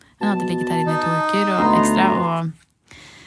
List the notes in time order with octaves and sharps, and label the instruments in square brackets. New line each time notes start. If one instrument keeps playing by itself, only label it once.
[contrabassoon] B2 [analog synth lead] A5
[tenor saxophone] D#4
[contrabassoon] D2 [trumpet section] B3 A#5 [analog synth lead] C6